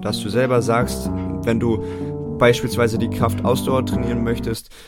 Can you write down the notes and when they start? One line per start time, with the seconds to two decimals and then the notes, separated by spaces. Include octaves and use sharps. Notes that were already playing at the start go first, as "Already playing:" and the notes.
Already playing: F#3 F#4
0.09 A#2
0.33 A#3
0.57 C3
0.81 C2
1.05 F#2
1.29 D#3
1.53 F#2
1.77 A3
2.01 D3
2.25 D#2
2.49 A3
2.72 G2
2.96 G1
3.20 G1
3.44 G2
3.68 G1
3.92 C2
4.15 A#2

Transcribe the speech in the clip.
Dass du selber sagst, wenn du beispielsweise die Kraftausdauer trainieren möchtest,